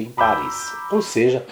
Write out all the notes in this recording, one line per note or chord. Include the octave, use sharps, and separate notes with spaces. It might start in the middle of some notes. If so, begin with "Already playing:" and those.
A#5 B5 D6 E6 G6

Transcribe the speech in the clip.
em Paris. Ou seja,